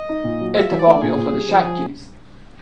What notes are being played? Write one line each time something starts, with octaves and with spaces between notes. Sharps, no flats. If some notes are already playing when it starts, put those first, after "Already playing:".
Already playing: D#5
D#4
A#2
F#3
F4 E5
E3
D5
A3
A#2 G#4
A#2
G3
F3
F3